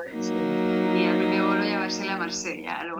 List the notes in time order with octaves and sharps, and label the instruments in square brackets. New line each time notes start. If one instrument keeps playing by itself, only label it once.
[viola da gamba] F#3 A#3 D#4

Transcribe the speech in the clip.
ahí, sí. I el primer bolo ja va ser la Mercè, ja, a lo